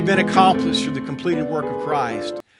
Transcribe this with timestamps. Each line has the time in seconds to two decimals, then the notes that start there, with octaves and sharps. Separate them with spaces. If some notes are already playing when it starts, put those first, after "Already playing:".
Already playing: E3 F3 G#3
0.14 G#3 B3
0.34 A3 C4
0.54 A3 C4
1.32 B3 D4
1.62 G#4 B4
1.81 B4
1.91 A4 C5
2.11 D4 F4